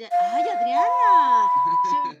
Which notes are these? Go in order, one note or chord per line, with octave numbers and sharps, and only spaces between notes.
F5
B5